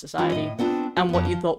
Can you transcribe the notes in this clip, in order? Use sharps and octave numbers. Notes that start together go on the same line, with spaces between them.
E3 G#3 C#4 E4 F4
A2 D#5
B3 C4 D4 F4
F#4
F2 B3
F3